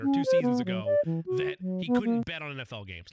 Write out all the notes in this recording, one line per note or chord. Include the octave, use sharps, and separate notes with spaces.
C#4
C5
B3
F#3
D5
E3
F#4
F#3
B3
A#3